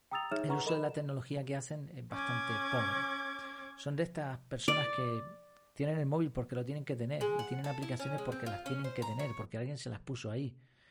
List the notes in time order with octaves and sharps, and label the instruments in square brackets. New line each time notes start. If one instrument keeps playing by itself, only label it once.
[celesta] G5 A#5 D#6 E6 A6 F7
D#4 G#4 C#5 E5 F6 E7
G#4 B4 F#5 A#5 C#6
A4 A#4 D#5 B5 E7
[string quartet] C#4 D6 G#6
[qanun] D5
[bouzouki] G#3
F#5
A4
E4
C#4
G#3
C4
F4
C#4
C5
A#5
C#5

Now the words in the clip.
el uso de la tecnología que hacen es bastante pobre. Son de estas personas que tienen el móvil porque lo tienen que tener y tienen aplicaciones porque las tienen que tener, porque alguien se las puso ahí.